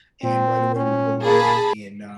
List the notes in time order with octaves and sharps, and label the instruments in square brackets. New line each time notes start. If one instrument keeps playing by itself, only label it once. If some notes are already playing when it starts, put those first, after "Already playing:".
[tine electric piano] A#2 [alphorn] C4
[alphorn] C#4
[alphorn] A#3 [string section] G#4 A5 B5